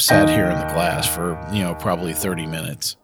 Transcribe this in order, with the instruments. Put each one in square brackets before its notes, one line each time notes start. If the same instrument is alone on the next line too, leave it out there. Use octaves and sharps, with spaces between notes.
[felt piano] D#2 D#5 G5 G6 A#6